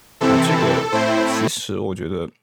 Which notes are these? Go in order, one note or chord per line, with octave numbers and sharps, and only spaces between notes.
C3 E3 C4 E4 A4
A2 A3 C4 E4 C5